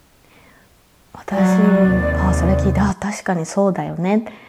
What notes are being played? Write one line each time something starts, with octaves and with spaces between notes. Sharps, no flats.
F#3 D5
D#2 C3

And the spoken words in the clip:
私あそれ聞いてあ確かにそうだよね。